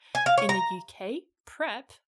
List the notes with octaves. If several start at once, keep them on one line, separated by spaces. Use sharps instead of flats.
G#5
F5
C#5
A#5